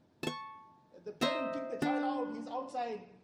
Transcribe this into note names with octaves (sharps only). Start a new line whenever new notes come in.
A5 C#6
C5 D#5 E5 A#5
D4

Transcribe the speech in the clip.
The parent kicked the child out, he's outside,